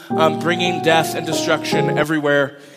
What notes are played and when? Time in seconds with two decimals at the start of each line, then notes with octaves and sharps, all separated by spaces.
0.10 A#2 G3 G4 G5
0.50 F#5
0.59 G5
0.65 F#4 F#5
0.91 F4 F5
1.32 D#4 D#5
1.72 D3 F3 G#3 G#4 G#5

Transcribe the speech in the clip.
um, bringing death and destruction everywhere